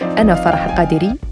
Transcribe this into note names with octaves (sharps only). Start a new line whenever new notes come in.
F3 C4 D#4 D5
D#5
F5
F5
G5
G#5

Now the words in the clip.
أنا فرح القادري.